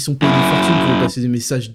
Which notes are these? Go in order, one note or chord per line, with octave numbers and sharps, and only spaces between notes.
F#2 E4